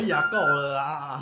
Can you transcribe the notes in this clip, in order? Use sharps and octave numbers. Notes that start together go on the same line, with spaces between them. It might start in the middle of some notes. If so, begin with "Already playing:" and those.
F6
F#6
F6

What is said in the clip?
以啊，够了啊。